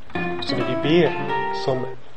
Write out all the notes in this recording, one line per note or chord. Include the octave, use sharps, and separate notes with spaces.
F2 F4
C#3 G3 C#4
E4
F2 F4
F4 A4
C#3 G3 C#4
G4 A#4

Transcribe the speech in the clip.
Så när vi ber som